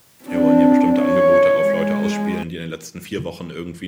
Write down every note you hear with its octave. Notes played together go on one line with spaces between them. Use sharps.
C4 D4
C#5
G#3